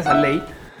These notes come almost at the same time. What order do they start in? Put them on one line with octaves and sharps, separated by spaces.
F#5 E6 E5